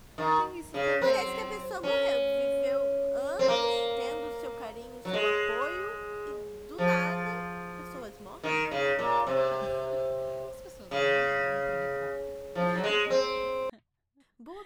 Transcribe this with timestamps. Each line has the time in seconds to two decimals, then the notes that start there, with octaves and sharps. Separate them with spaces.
0.18 D#3
0.74 C#3
1.02 C4
1.83 C#4
3.39 C4
3.48 A#3
5.05 F#3
5.13 G#3
6.78 F3
8.44 D#3
8.71 C#3
8.99 A#2
9.27 C3
10.91 C#3
12.55 F3
12.75 F#3
12.84 G#3
13.10 C4